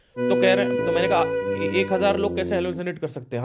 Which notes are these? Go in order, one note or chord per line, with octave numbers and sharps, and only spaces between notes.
B2 B4
A1
G2
F2